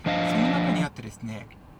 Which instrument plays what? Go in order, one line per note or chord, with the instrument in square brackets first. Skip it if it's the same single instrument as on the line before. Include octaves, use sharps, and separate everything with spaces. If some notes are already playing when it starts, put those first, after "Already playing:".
[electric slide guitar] F3 D4 D#5 F5